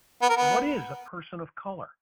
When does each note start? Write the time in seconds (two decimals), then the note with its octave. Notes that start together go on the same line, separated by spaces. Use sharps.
0.22 B3
0.29 A#4
0.37 B3